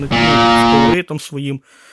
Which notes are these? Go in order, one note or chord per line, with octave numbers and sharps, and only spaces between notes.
A#2